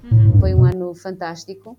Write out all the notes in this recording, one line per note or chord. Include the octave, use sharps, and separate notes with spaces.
A2
A2
G2
F2
B2